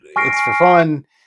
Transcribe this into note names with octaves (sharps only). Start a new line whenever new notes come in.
G#5 C#6 F6 A#6 C7 D7